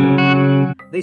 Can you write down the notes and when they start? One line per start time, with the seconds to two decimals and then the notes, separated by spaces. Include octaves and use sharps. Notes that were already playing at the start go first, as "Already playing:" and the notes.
Already playing: C#3 F#3 C#4
0.18 F#4